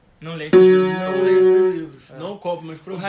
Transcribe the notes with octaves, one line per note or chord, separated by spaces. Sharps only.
F#3